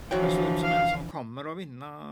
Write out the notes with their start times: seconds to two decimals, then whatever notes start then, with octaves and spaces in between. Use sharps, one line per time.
0.11 D3 E3 F3 F#4 C#5 G5
0.63 F5